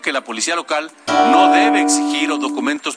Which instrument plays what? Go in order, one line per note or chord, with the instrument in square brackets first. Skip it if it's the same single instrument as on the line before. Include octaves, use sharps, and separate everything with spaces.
[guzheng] D4 E4 F#4 G4 A#4